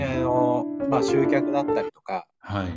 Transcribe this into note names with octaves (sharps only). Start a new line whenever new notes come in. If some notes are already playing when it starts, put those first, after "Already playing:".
E4
E4
D4
C#4
A4
G4
F4
E4
D4
A4